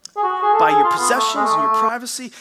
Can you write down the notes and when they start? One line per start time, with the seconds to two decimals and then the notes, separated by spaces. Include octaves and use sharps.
0.17 G#4
0.23 F#4
0.43 G#4
0.54 A4
0.68 G#4
0.84 F4
0.98 B3
1.14 A3
1.36 G#3
1.44 A3
1.59 A3